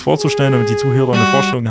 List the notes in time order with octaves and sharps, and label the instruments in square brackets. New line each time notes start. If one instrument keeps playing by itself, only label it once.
[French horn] G#4
[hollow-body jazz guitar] G3 [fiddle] F#4